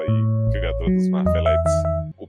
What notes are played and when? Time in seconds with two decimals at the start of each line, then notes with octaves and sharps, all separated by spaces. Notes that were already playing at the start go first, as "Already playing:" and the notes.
Already playing: C#5
0.08 A2
0.47 A1
0.87 F#3
1.25 E2 D#5
1.46 E5
1.65 D#3 E5
1.85 E5